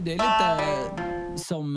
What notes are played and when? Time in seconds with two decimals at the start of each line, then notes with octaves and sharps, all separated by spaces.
0.19 A3
0.58 G3
0.97 F3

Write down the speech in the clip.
det är lite som